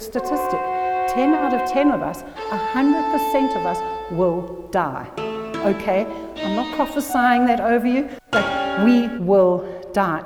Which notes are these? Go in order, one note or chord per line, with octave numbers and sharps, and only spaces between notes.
F#4 C5
A4 A5
A3
E4
D#4
F#5
G3 C#4 F6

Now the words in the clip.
statistic. 10 out of 10 of us, 100% of us will die. Okay? I'm not prophesying that over you, but we will die.